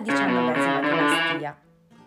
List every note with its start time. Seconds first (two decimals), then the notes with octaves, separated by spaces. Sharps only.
0.10 C#3
0.28 B2
0.56 C#3
0.84 D3
0.91 E3
1.00 D3
1.11 E3